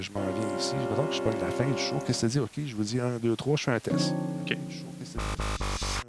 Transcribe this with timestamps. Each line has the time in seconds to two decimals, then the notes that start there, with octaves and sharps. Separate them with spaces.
0.16 C3 G3 C#4 F4
3.90 D3 F3 C4 D4 D#4 C#5